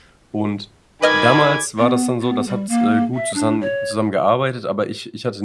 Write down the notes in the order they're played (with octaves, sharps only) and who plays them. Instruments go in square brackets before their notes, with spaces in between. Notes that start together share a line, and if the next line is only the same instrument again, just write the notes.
[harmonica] D#3 G#5 [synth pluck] B4 D#5 F6 [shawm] B5 [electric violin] D6 G#6
[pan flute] B3
B3
G3
A#3
E5
D4
C#5